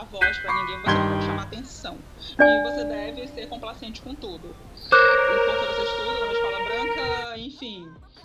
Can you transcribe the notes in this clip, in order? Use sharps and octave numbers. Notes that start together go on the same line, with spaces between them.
F#6 G6 B6 C7 D#7
B5 C#6 D6 C7
G2 D#3 G3 C6 G#6 G7
D4 D5 G#5
A#4 C5 C#5 D6 F#6